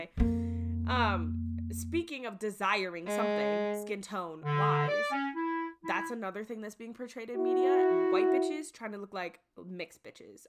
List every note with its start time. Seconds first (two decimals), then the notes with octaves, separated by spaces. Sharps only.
0.17 F2 A#3
3.06 G#3
4.44 D3
4.87 D5
5.11 C#4
5.35 E4
5.84 E4
7.36 E4 F#4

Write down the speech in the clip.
okay? Um speaking of desiring something, skin tone wise, that's another thing that's being portrayed in media. White bitches trying to look like mixed bitches.